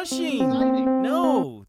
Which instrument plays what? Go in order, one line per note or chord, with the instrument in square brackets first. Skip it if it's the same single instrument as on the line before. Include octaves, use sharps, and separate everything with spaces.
[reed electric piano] C4
C#4
C4
A#3
C4
C4
C4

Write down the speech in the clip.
was rushing. exciting. No,